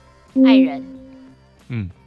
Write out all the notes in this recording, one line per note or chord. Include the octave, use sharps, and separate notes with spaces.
C4